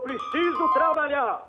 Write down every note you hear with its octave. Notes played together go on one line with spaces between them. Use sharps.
D#6
D6
D#6
D6
C6
F#5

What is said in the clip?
preciso trabalhar!